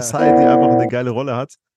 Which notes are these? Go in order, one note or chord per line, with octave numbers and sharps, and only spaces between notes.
B3 E4 A#4 C5 D5 F#5